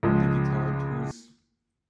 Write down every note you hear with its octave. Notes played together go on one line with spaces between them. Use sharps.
C#2 C#3 F3 G#3